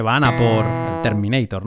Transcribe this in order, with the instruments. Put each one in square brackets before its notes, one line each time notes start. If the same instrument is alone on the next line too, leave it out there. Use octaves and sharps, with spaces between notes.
[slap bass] B2 [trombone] E3